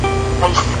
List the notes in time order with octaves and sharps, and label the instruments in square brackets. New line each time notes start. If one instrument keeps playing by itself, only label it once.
[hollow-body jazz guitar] G4